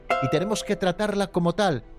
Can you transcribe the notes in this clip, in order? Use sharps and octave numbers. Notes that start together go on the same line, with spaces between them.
C5 E5 F5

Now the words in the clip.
Y tenemos que tratarla como tal.